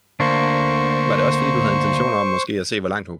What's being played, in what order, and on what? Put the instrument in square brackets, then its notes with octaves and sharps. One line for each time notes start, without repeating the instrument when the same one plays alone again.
[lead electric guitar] D2 [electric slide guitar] A#3 D4 [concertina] C5 C#6